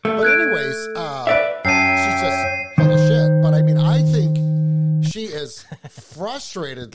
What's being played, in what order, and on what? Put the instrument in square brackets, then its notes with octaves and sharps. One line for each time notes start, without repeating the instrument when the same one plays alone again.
[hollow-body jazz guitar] A3
[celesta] F#6 G#6 D7
[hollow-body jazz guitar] B4 D5 E5
[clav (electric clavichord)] F#2 A5 [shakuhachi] C#5 [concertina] E5 G5 [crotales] C7 D#7
[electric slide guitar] D#3 C5